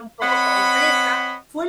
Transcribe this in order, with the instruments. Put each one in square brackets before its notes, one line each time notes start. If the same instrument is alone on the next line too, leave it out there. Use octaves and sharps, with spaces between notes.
[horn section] C4 C#5 D#5 F#5 B5